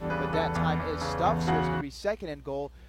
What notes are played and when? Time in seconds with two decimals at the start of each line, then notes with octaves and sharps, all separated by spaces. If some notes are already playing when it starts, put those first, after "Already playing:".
Already playing: E2 G3 D4 A4 D5
0.10 C#3 B3 B4
0.32 E2 A4
0.55 E2
0.79 E2
1.01 C#3
1.25 E2
1.47 C#3 F#4 F#5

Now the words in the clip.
But that time is stuffed, so it's going to be second and goal